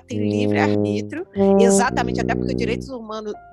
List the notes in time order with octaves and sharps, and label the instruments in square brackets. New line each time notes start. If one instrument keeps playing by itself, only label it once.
[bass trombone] G#2
G3
B1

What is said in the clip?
tem livre arbítrio, exatamente até porque o direitos humanos